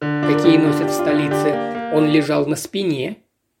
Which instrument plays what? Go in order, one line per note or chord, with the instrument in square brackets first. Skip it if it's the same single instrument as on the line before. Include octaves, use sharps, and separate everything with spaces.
[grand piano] D3
[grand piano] D4 [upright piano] F4
[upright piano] A#4
[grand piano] D3 [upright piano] G4
[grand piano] D4 [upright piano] F4
[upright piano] G4
[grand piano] D4
[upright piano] F4
[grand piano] D3
[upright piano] F4
[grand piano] D4 [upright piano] G4
[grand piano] A#3
A#3
D4